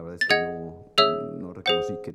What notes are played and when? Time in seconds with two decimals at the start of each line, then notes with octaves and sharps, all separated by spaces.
0.21 A6
0.30 G#4 D#5 F#5 G#6
0.98 G#4 C#5 E5 E6
1.66 G#4 C5 F#5